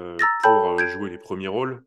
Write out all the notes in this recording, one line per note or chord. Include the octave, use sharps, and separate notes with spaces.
A#5 E6 A6 A#6
A4 C#5 G5 A5 B5 G6
G6 G#6 D7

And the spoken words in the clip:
pour jouer les premiers rôles.